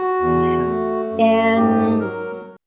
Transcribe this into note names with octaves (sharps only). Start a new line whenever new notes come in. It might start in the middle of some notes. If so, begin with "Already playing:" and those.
Already playing: F#4
E2
A3
F#2
G#2 G4
F#3 A#4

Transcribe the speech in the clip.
hmm and